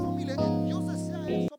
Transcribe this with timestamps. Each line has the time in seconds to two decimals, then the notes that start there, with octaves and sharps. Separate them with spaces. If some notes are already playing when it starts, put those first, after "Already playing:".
Already playing: G#2 F3 G#3 B3 C#4 D#4 F4
0.38 G#2 F3 G#3 B3 D#4
1.28 F3 G#3 B3